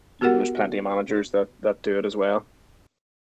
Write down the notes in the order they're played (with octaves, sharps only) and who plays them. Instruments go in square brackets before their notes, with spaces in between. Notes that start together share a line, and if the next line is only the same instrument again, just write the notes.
[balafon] B3 F#4 G4 A#4 F#5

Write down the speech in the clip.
you know, there's plenty of managers that that do it as well.